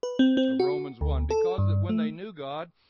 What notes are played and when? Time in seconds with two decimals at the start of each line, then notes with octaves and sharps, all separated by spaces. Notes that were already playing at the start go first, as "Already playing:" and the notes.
0.03 B4
0.19 C4
0.37 C4
0.60 F#4
1.01 D2
1.30 A4
1.58 G2
1.89 A3